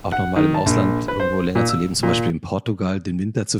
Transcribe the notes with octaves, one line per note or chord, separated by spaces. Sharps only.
F#5
D#3
A5
A#1
B4
C5
A#2
E6
A#2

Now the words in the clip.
Auch nochmal im Ausland irgendwo länger zu leben, zum Beispiel in Portugal den Winter zu